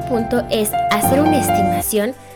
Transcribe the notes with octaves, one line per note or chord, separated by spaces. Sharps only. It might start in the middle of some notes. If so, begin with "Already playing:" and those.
Already playing: D2 C3 F3 F5
G5
F5
G1 G2 F3 G5
G5
F5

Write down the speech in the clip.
punto es hacer una estimación